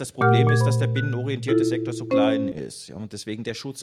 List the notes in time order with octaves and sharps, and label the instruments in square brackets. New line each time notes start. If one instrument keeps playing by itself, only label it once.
[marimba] A#2 A3 G4 A#4 F#5 F6
A#2 G#6
C5 B5
F#6
E4 F4 A4
C#4 C5